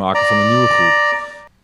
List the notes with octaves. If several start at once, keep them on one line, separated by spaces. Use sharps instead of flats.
D5 A#5